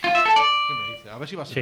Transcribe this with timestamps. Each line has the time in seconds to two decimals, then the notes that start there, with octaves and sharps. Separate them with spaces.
0.04 F4
0.15 E5
0.26 A4
0.36 D5